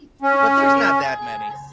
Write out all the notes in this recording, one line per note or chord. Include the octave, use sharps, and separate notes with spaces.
C#4